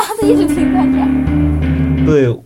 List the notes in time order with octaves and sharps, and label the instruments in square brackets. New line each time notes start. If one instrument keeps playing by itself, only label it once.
[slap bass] F1 D4
D4
D2 C4
D2
D#2 D4
D3 C4
C4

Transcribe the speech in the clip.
它一直停在这儿。对，